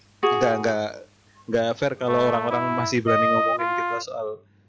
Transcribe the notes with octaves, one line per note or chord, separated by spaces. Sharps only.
F#4 G#4
A3
E4
D#5
F4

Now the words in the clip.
nggak nggak nggak fair kalau orang-orang masih berani ngomongin kita soal